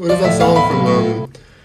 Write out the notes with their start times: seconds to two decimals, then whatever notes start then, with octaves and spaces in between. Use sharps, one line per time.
0.09 F3 D5
0.24 A2 E5
0.40 B3 F5
0.56 A2 B5
0.71 B1
0.86 A2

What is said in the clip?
What is that song from um